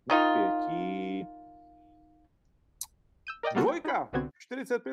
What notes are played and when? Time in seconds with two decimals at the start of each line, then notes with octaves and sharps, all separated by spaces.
0.10 D#3 D#4 F4
3.27 E6 G6 D#7
3.43 A#4 D5 D#5 G5
3.55 G3 A#3 B3 F4 F#4 A4
3.68 G5
3.85 D#4 B5
4.13 C2 D3 B3 C4 F#4 G#6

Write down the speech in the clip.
napětí. Dvojka, 45